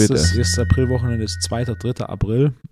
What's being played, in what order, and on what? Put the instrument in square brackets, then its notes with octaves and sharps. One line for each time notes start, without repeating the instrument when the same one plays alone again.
[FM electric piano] F2 F#6 A#6